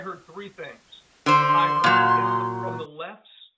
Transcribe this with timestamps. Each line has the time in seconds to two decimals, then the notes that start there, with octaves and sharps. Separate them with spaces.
1.26 D3 C5 C6
1.84 A#2 F#3